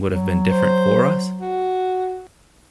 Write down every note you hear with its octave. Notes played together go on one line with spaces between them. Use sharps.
F#3
C5
F#4